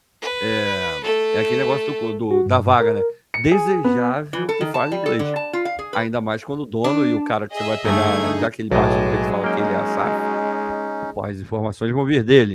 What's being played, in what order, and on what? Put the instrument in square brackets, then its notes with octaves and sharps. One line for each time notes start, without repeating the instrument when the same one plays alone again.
[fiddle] B4
A3 A4
[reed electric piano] F#4
G2
A#4
[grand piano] C#7
G#4
B3
[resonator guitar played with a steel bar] E3
A4
D#3
A5
G3
A4
D3
A5
F4
F5
G#4
B4
D4
[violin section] G#4 D#5 E5
[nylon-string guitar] G2 D3 [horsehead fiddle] A3 [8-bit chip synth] D#4 G#4 [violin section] G#6
[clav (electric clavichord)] B1 A2 [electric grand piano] F#3 D#5 [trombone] G#3 [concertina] G#5 A5 D6
[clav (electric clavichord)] A#3 G5 [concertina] C#4 D#4